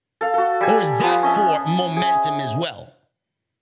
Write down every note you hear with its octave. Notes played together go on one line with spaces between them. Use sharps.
A4 F5
F#4 A4
G3 A4 G#5
F3 B3 D#6
C#4 D#5 E5
G#4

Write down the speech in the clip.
Or is that for momentum as well?